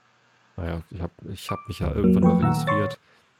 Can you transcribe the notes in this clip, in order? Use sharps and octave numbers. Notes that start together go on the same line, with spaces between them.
D6
D2
F#3 A#3
F3 A3 B4 G5 C#6
A#2 D#3 F#5 A#5 E6
C#5 C6 C#6 A6